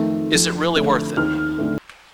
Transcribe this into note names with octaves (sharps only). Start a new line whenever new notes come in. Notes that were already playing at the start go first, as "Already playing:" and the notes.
Already playing: F2 D#3 A3
F2
D3 A3
D#2 F6
D3 A3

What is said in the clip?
is it really worth it?